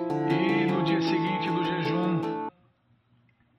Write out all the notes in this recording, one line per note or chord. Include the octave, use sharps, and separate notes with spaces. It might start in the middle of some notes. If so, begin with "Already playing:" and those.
Already playing: F3 E4
D3
F3 C#4 E4
D3
F3 C#4 E4
E3
A3 D4 A4
E3
A3 D4 A4
E3
A3 D4 A4
E3
A3 D4 A4